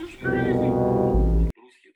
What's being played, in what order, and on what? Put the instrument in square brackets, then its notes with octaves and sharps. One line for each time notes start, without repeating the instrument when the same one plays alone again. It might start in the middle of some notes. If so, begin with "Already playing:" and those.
[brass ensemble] C2 F2 B2
[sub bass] A1